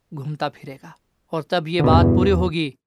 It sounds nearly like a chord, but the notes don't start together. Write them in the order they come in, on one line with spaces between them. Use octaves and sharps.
D3 B2 G2 E2